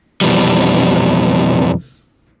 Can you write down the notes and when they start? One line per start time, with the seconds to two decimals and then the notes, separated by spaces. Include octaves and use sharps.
0.21 F2 B2 E3 G3